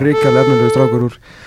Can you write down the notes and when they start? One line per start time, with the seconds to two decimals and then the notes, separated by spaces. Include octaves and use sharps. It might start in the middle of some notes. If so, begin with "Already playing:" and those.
0.14 A4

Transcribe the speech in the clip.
Ríkjali efnilegu strákur úr,